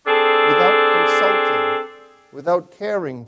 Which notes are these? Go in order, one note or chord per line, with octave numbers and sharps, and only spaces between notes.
C4 D4 G#4 A4